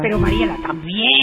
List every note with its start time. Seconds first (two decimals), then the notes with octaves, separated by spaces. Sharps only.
0.12 F4
0.25 E4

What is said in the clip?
Pero Mariela también.